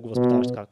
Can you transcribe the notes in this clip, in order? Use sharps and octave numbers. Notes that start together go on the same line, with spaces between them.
B2